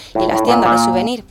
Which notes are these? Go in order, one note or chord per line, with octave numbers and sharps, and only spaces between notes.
A2
A2
A#2
A#2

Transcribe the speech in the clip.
y las tiendas de souvenir.